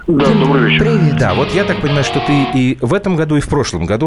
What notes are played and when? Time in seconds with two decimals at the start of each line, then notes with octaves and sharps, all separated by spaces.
0.21 D#2
1.30 F#2 G#3
1.87 C#2 D#4
2.02 A#3 F#4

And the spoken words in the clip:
Да, Дим, добрый вечер. Привет. Да, вот я так понимаю, что ты и в этом году, и в прошлом году